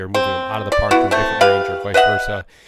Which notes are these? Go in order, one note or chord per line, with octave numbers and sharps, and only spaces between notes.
C4
D5
B3 E4 F#4
A3 C4
G4 B4 F5
B4 D#5 E5 F#5